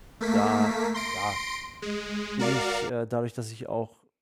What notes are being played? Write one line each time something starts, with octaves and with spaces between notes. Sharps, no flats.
A3 A#3 B6
C6 A#6 D7
G#3
F#4 A#4 D5 F5